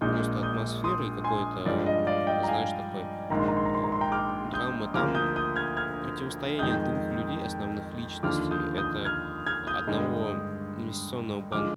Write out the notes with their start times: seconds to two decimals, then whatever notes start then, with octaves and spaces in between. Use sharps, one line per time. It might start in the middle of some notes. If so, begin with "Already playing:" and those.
0.01 A#1 A#2 G#3 D#6 G6
0.43 D#6 G6
0.84 C6 D#6
1.24 G#5 C6
1.66 G2 F3 G#3 D5
1.86 D#5
2.07 D5 F5
2.27 D#5 G5
2.43 A#5
2.48 F5 G#5
3.30 A#1 G#2 D#3 A#3 A#5
3.40 C6
3.48 A#5
3.57 C6
3.65 A#5
3.75 C6
3.84 A#5
3.92 C6
4.01 G5 A#5
4.12 D6 F6
4.53 D#6 G6
4.94 D2 D3 F3 A#3 D6 F6
5.15 D#6 G6
5.36 D#6 G6
5.56 F6 G#6
5.77 F6 G#6
6.59 F2 D#3 G#3 D#6 G6
8.23 D#2 D3 F3 D6 F6
8.51 D#6 G6
8.78 D#6 G6
9.05 F6 G#6
9.47 F6 G#6
9.67 D#6 G6
9.87 G2 D3 G#3
11.52 D3 F3 G#3 D6 F6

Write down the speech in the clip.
просто атмосферы и какой-то, знаешь, такой э, драмы. Там противостояние двух людей, основных личностей. Это одного инвестиционного бан